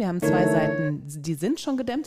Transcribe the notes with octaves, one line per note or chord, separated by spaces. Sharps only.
D3 E3 A3 D#4 A#4 C#5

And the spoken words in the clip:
Wir haben zwei Seiten, die sind schon gedämmt.